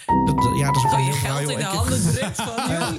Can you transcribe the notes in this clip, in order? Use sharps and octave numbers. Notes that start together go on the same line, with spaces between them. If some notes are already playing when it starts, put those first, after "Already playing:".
C2 C3 E3 G3 B3 A#5
B5
B5
A#5
A5
A#5
A1 G#2 F3 A3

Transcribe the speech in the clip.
dat, ja, dat is ook Gewoon een heel geld verhaal, in de joh. Handen drukt van,